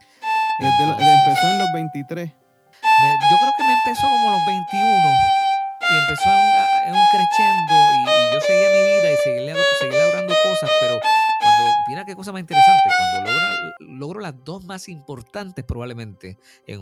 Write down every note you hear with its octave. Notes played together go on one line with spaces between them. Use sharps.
A5
G#5
G5
F#5
A5
G#5
A5
G#5
G5
F5
G5
G#5
A5
G#5
D#5
D5
C#5
D5
D#5
D#5
A5
G#5
G5
F#5
F5